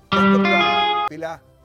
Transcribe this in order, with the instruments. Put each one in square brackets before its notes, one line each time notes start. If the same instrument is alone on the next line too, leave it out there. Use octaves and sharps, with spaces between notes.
[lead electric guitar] G3
F4
G#4